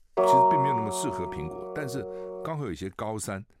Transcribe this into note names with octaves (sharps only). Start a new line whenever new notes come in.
F#3 A#3 E5